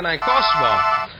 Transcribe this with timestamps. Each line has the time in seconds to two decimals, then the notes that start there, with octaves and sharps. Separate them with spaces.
0.22 E5 F#5 A5 C6 D6 E6